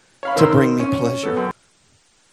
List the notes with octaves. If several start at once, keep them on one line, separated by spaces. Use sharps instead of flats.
C#5 F5 B5
D#3 A#4 C5 C6 E6
C#4
B3 A4
F#2